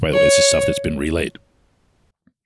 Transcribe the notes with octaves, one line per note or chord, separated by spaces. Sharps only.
C#5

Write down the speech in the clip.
by the way. This is stuff that's been relayed.